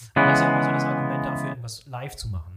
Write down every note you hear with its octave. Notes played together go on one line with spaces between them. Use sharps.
C#3 E3 G#3 B3